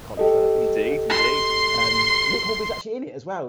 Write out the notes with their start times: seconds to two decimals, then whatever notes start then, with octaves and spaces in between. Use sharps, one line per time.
0.17 G4 A4 D#5
1.10 C6